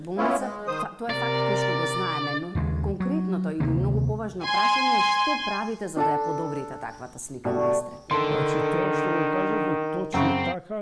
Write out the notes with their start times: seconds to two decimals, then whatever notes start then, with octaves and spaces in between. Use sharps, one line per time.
0.17 B3 C#4 E4 F4
0.39 G#3
0.68 D#3 C5 D#6
1.10 C3 A#4 D5
2.55 D#2 C#3 G#3
3.00 F#3
3.60 D2 C3 D#3 A#3
4.43 G#5 C6
5.97 D4 A4 A5
7.45 B2 G3 A3 C#6
8.11 D3 D#3 A4 C6
10.14 F#2 C#3 C4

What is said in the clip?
болница. Тоа е факт кој што го знаеме, но конкретното или многу поважно прашање е што правите за да ја подобрите таквата слика, министре? Значи, тоа што го кажав е точно така,